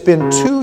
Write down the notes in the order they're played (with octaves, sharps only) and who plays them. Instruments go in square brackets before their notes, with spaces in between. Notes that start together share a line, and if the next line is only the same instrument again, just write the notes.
[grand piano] C#3